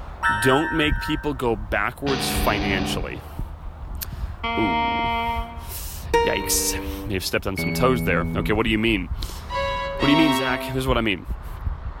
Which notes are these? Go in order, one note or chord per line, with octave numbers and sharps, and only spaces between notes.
A#5 E6 F#6 G6 A6 A#6
D3 G#3 D4 F#4 G4 A#4
A#3
A#4
G2
E2 C#7
C#5 B5
C4 G4 E5 A#5 C#6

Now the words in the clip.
Don't make people go backwards financially. Ooh. Yikes. You've stepped on some toes there. Okay, what do you mean? What do you mean, Zach? This is what I mean.